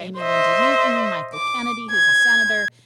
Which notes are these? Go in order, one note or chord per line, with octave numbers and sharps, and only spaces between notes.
C5 D#5 E5
D6
G#6